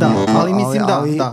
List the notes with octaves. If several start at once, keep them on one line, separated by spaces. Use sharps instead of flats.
A2
G2
A2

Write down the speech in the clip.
Da, ako, ali mislim ali, da, ali da.